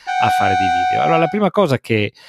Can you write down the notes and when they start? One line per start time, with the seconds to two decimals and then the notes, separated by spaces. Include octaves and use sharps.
0.07 F#5 G5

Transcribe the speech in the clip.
a fare dei video. Allora la prima cosa che